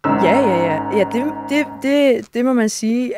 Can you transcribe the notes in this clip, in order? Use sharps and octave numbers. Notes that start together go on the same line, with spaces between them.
G#1 G#2 C#3 E6